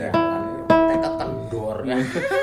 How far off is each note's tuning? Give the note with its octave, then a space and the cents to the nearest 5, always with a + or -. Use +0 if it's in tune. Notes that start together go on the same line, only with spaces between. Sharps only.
E4 +15
E4 -20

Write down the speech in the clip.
iya kan tekad kendor kan